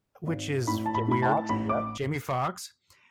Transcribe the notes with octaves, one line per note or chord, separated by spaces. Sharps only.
G#1
A2 B5
A5
B5
A2 B5
A5
A1 B5
D6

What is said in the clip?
which is Jamie weird. Foxx, yep. Jamie Foxx.